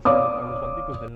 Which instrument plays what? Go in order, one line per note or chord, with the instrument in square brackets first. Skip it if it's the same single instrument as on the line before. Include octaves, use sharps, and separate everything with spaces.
[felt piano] C#5 D5 F5 D6 D#6